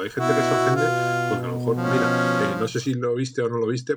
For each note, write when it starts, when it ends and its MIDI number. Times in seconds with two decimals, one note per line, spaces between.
0.18 2.60 47
0.18 0.74 64
0.18 0.74 66
0.76 1.38 65
1.77 2.64 53
1.77 2.64 61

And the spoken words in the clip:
Hay gente que se ofende porque a lo mejor, mira, eh, no sé si lo viste o no lo viste,